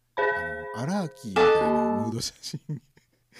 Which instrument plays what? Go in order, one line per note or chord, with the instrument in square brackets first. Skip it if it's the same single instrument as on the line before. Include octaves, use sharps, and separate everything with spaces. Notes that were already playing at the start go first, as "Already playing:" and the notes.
[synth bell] G#4 C5 B5
[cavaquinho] A4 D#5 A5 [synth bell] D6 F#6
[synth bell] A#3